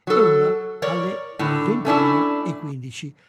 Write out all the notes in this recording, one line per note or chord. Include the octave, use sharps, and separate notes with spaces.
F#3 A4
A#4 C#5 D5
A2 D3
A3 C#4 D4 E4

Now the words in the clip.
e una alle 21 e 15.